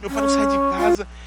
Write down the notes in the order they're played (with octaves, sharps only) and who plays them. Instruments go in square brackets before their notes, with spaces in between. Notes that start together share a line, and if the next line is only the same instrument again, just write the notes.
[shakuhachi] C#4
F4